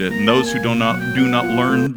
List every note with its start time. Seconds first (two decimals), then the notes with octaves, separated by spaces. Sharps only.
0.10 A#3 A#5
0.28 A5
0.37 A#3
0.46 G#5
0.64 B2
0.81 F#5
0.91 F#3
1.00 G5
1.17 B3 F#5
1.43 F4
1.70 A3 G5